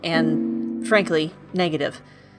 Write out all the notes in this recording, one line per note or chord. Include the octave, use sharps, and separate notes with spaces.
A#3 C4 C#4 E4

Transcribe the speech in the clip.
and, frankly, negative.